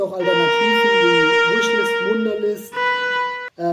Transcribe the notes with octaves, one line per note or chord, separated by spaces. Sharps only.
A#4
B4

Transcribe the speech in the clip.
auch Alternativen wie Wishlist, Wunderlist, äh,